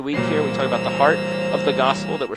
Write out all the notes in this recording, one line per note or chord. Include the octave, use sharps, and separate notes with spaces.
A#2 E3 F#3 G3 A#3 C5 E6 C7